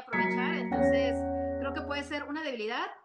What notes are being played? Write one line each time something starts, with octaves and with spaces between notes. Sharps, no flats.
F#3 A#3 A#5 G#6 B6 C#7
E2 C#4 C#5 F#5 G5 A#6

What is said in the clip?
aprovechar. Entonces, creo que puede ser una debilidad